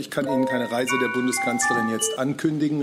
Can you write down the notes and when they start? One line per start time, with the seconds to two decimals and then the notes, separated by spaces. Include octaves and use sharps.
0.24 C5 E5 A#5
0.50 A#6
0.87 B5 C#6 F#6 C#7 D7 F7
1.33 G5 C7
1.61 G#5 D6 A6
1.99 A4 F#7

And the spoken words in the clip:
Ich kann Ihnen keine Reise der Bundeskanzlerin jetzt ankündigen.